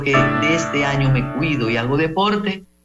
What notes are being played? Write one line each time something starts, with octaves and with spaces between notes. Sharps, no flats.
A2 D4 E5 D6 E6 A6